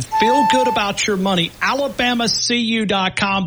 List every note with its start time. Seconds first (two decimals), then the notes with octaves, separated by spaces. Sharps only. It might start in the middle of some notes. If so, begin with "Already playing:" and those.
0.12 A5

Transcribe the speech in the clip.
Feel good about your money. AlabamaCU.com.